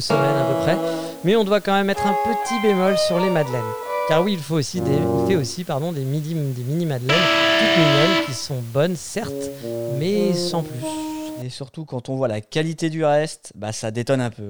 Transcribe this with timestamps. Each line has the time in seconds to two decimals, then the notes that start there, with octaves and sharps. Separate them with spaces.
0.10 E3 A#3 C#4
1.95 G#4 C#5
2.45 G5 C6
2.85 D#5
3.15 D5 A#5
3.46 A4 B4
3.82 B4 D5
4.75 F#2 A#2
7.10 E4 D5
9.22 C#3
9.62 A#2
10.13 F3
10.50 D#3
10.82 D#4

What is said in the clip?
semaine à peu près. Mais on doit quand même mettre un petit bémol sur les madeleines. Car oui, il, faut aussi des, il fait aussi pardon, des, mini, des mini madeleines toutes mignonnes qui sont bonnes, certes, mais sans plus. Et surtout, quand on voit la qualité du reste, bah ça détonne un peu.